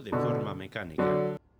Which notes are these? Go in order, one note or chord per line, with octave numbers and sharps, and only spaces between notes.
B2 D3
D3 F#3